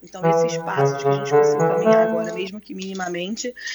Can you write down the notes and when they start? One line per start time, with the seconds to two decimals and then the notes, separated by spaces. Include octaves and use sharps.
0.23 E3
0.77 C#3
1.05 C#3
1.32 D3
1.59 E3
1.86 A3